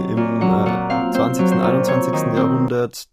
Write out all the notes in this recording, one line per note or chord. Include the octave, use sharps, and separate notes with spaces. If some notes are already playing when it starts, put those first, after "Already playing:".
Already playing: F#3 C4 D#5
A#2
F#3 F#5
A#2 F#5
C4 F5
C4 C5
F#3
C5
A#2
C4 C#5
D#3
C4